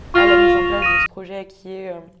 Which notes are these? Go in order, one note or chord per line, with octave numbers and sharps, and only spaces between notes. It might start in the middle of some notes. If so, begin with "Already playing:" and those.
F4 C#6 F6 A#6 F7
D#6 A#6 D#7